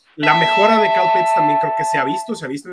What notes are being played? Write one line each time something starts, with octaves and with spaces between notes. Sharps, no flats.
E5 A5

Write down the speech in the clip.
la mejora de Cal Pitts también creo que se ha visto, se ha visto en